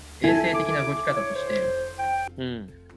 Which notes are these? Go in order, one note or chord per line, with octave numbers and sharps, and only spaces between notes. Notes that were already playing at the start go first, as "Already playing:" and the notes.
E4 A4 G#5
D6
C#5
C5
G5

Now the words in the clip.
衛生的な動き方として、うん。